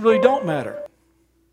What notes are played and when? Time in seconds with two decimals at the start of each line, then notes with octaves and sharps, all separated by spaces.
0.10 C5
0.23 C#5
0.51 D5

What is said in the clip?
really don't matter.